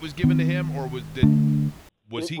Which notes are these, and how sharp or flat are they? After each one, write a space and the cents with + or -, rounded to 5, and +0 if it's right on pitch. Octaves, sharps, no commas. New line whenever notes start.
D#3 +0 B3 +40
D3 +0 A3 +0 D4 -15